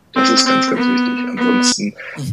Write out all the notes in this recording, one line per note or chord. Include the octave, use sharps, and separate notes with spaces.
C4
C4
B3
B3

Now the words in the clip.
Das ist ganz, ganz wichtig. Ansonsten mhm.